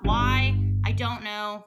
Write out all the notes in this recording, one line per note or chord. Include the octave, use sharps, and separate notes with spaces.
G1 G2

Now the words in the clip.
Why? I don't know.